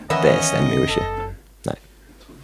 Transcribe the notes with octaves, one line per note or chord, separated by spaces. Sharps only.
D#3 E3 A#3 B3 C#4 D#5 E5
D3 C4 D4
F#1 A4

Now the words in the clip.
det stemmer jo ikke. Nei.